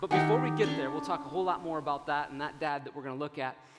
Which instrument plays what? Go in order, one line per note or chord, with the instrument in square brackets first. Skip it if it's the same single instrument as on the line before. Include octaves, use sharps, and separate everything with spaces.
[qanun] D#3 D#4 G4 [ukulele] E4 F#5 G#5
[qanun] C#4 D4